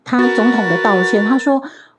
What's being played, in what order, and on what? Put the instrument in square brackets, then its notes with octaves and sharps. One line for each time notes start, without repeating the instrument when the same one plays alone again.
[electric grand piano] F#4 [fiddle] A#4 B4 [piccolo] A6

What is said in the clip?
他总统的道歉，他说，